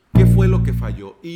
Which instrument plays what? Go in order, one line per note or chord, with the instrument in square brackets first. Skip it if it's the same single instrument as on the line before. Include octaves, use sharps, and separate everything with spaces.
[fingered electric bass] A#1